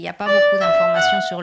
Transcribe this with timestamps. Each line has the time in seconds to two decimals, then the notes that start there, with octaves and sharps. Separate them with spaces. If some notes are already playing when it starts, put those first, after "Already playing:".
0.26 D5
0.61 E5
0.96 F#5